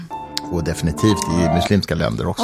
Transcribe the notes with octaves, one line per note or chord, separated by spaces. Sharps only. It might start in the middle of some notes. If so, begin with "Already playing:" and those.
D2 A5
D3
D3
D2
D3
A3 C6
G3 A#5
A2 D5
E5
A2 F5
G5